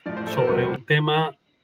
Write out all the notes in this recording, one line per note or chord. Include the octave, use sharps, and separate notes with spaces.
A2 F3 D5
C5
A4
A#4
E2 C3 G3 C5